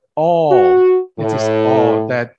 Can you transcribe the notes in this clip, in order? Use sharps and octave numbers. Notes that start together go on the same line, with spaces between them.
F#4
A2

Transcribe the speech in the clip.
all, it is all that